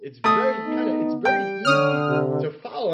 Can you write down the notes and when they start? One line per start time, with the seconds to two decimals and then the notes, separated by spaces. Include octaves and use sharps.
0.24 A3 D#6
0.65 B3 D#4
1.25 G3 G5
1.65 D3 C#5 D#6 F6
2.09 C3